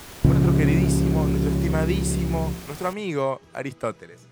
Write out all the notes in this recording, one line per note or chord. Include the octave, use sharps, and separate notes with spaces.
C#2 A#2 C#3 F3